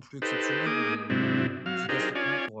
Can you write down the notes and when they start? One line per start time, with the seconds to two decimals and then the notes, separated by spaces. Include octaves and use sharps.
0.22 D#4 G4 A4 B4 C5
0.66 A#3 D#4 G#4 D6 D#6
1.10 G#2 C3 F#3 C4 D4 E4
1.66 F#3 F5
1.89 D4 D#4 G4 G#4 A#4 C5
2.15 C#4 F4 C#5 D5 G#5